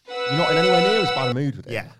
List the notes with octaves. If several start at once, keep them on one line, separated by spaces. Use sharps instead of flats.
B4 F#5 E6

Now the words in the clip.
You're not in anywhere near as bad a mood with it Yeah.